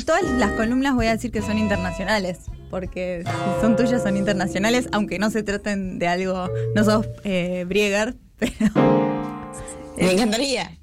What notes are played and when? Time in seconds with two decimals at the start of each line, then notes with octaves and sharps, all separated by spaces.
0.21 G#1 C#4 G4 D#5
1.38 F#2 B4 E5
3.26 C#3 E3 F3
6.46 A#2 A4 C#5
6.79 D5
8.76 D3 G#3 A#3 C4